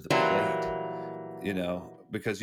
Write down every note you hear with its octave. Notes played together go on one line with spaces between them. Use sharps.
A#2 E3 F#3 G3 A#3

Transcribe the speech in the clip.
the plate, you know, because